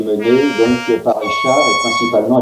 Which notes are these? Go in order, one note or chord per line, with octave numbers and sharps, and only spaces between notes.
A#3
C#6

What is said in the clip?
menées donc par les chars, et principalement